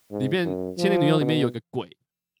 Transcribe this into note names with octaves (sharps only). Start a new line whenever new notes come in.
G#2
F#2
F3
B2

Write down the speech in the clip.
里面《千年女优》里面有个鬼，